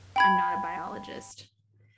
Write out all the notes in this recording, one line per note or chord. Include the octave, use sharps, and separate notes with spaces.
G5 B5 G#6